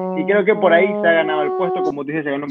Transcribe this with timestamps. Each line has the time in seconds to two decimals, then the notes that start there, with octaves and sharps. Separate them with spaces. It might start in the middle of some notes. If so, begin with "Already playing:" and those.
Already playing: F#3
0.53 G#3
1.18 F#4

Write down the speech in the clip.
Y creo que por ahí se ha ganado el puesto, como dices, se ganó un